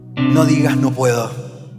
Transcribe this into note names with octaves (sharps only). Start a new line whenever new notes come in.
C3 D4